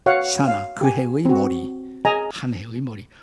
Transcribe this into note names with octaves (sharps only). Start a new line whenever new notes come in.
F#4 C#5 F5 F#5
F5
G4 G#5
C4 F#4
G#4 D#5 G#5 A#5